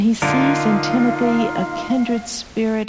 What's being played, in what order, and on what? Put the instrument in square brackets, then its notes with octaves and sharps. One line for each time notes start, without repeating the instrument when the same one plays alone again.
[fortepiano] D3 [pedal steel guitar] D#4 F4 A#4 [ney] F5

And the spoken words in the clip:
he sees in Timothy a kindred spirit